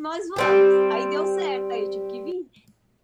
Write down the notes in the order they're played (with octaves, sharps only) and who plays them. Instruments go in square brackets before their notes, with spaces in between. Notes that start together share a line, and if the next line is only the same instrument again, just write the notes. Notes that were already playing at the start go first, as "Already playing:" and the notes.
[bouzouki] G3 C4 G4